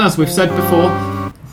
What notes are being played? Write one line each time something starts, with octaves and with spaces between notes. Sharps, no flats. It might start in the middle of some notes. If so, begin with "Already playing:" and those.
F3
G2 C#4 D4 G4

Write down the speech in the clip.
as we've said before, a